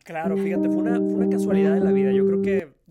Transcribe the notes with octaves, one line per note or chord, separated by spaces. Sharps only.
G3
D#4
G3
G3
G3
G3
G4
G4